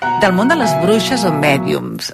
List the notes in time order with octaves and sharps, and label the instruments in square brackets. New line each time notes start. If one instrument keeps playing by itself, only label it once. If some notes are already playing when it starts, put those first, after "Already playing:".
[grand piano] B2 [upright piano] F#5 A#5
[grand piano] E4
F#3
A#3
[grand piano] B2 [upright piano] E5 G#5
[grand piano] E4
F#3
A#3
B2
E4
F#3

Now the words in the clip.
del món de les bruixes o mèdiums.